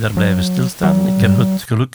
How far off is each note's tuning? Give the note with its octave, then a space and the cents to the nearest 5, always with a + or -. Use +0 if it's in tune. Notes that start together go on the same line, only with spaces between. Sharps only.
F#3 -25
F#3 +45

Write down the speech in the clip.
daar blijven stilstaan. Ik heb het geluk